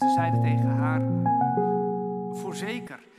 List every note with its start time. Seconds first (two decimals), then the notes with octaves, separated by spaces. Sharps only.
0.02 C4 G#5
0.18 A#2
0.33 A#2
0.48 A#2
0.63 C4
0.79 C4
0.95 C4
1.10 F3
1.26 A#3 G#5
1.41 C3 F#5
1.57 F#3 G#4